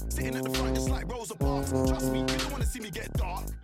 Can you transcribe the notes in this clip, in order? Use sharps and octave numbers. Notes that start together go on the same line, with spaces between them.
C3
C#3
C3
C3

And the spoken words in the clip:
Sitting at the front just like Rosa Parks. Trust me, you don't wanna see me get dark.